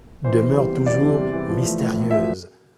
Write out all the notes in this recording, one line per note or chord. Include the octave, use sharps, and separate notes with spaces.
E3 C5
C3
G3
E2
G3 D5
C3
G3
E3
F3
A3
A2
A2
F3 E5